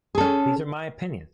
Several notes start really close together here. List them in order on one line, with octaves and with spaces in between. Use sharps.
G#4 A4 C#4